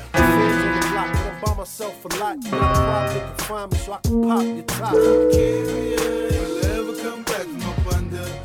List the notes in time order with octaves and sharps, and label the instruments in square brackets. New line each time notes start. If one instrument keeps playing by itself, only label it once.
[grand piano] E3 F3 B3
[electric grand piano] C3 [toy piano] G4 [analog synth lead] D#5
[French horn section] A#3
[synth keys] D#4 A4 B4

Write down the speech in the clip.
My fans on the block, but I'm by myself a lot. You got a problem, they can find me so I can pop your top. I'm curious. Will ever come back from up under?